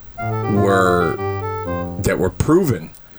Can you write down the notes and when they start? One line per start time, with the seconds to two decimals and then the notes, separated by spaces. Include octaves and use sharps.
0.18 A2 F5
0.31 A4
0.43 G4
0.56 F4
0.68 F4
0.84 F4
1.00 G4
1.17 G2 G4
1.41 A4
1.66 F2 C5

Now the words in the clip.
were that were proven.